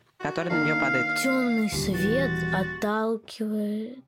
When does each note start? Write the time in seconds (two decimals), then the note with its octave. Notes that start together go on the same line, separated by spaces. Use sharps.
0.20 F#4
0.50 D#3 A#3 D4 D#4 F5 F6
1.72 D#1 D2
1.94 E3 F#4 A6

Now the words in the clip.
который на нее падает. Темный свет отталкивает.